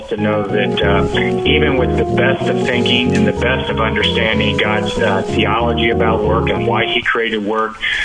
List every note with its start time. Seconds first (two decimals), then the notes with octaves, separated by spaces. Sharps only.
0.18 G#2 D#3 G#3 G#5
0.33 F#5
0.49 B2 F#3 A#3 F#5
0.66 G#4
0.82 D#2 C#3 F3 G#3
1.13 B2 F#3 A#3 F#4
1.46 D#2 D#3 A#3
1.77 D#2 D#3 G#3 F4
2.09 A#2 F3 G#3
2.40 B2 F#3 A#3 F4
2.52 F#4
2.62 G#4
2.73 G#2 F#3 A#3 G#4
3.05 F#2 C#3 F#3 A#3
3.36 D#2 C#3 G#3 A#4
3.68 D#2 C#3 G#3
4.00 F2 F3 G#3 B4
4.11 A#4
4.21 C#5
4.32 F2 C#3 G#3 B4
4.64 G#2 F3 G#3
4.96 G#2 F#3 A#3 A#4
5.13 G#4
5.28 F2 C#3 G#3 F4
5.60 D#2 D#3 A#3
5.92 F2 D#3 F#3 A#3 F#4
6.08 G#4
6.24 D#2 C#3 F3 A#4
6.40 G#4
6.56 A#2 G#3 F4